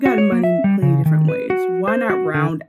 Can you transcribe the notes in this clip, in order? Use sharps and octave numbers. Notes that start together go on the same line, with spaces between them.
F#4
C#5
A#3
E5
G3
C#3
D#3
B4
F#4
C5
F#4
D3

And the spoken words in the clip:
gotten money plenty different ways. Why not round